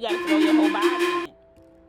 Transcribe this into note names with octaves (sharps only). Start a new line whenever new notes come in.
F4
D#4
F4
D#4
F4
F4
F4